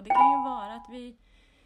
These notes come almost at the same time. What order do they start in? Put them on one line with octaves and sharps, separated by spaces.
G5 B5 G#5